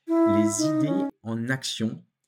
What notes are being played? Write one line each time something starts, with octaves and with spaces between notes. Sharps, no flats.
E4
D#4
C#4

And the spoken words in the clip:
les idées en actions